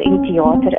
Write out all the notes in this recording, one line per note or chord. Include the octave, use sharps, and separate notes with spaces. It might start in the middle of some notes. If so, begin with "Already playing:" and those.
C#4
B3
C4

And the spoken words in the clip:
en teater